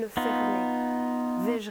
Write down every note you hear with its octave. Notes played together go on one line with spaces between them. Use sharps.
B3 D#4 F4